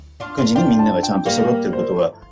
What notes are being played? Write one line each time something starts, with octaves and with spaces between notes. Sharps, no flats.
D4 F4
D4 F4
D4 F4 G5
A5
G5
G3 A#3 F5
C5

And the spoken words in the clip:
?9 時にみんながちゃんと揃ってることが